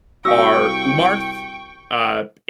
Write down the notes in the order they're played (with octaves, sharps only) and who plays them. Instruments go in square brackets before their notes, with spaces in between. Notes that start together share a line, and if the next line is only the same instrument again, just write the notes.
[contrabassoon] C2 [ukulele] F#4 E5 [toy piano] F5 D#6 E6 [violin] G5 C#6